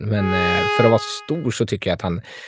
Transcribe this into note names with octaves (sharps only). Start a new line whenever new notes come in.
G#4